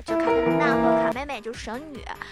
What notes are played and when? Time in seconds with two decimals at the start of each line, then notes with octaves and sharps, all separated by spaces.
0.08 E4
0.27 A#4
0.46 E3
0.64 A#3
0.83 E4